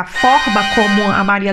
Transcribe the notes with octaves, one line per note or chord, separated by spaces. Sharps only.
G5 C6 D#6 F#6 G6 A#6